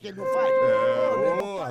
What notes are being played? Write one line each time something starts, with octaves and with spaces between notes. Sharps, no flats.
C5
C5